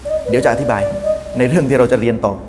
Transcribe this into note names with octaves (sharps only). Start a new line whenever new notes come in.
D5
D#5
B4
D5
D5
D5
D#5